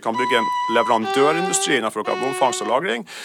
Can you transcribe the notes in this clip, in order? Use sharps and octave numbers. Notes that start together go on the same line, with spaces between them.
B5
G4
F#4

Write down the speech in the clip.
kan bygge en leverandørindustri innenfor karbonfangst og -lagring.